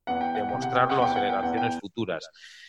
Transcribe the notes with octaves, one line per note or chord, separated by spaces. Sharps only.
E2 F#5
G5
F#5
C3 G5
F#5
G5
F#5
E2 G5
F#5
G5
E2 F#5
G5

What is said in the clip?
mostrarlo a generaciones futuras.